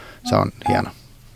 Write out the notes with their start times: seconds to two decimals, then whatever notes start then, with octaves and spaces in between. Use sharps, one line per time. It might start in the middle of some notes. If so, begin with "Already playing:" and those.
0.25 B3
0.65 B3 G#5